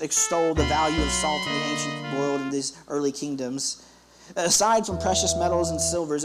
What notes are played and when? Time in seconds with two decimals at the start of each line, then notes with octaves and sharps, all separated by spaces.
0.16 A4
0.57 D2 B2 F4 B5 C6
0.98 B1 F#3
1.46 D3 A#3 D#5
2.04 F4
4.90 E2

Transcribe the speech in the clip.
extol the value of salt in the ancient world in these early kingdoms. Aside from precious metals and silvers,